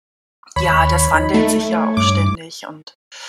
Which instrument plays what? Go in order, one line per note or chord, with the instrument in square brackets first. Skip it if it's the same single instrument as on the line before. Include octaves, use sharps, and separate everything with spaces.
[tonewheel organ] D#2 C#5 [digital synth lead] B5
[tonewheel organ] D#4
[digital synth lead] A3
[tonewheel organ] C#5
[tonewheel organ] G2 [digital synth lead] D6